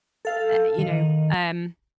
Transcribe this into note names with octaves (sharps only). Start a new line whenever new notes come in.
A4 F5
D#3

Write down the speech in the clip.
uh, you know, um,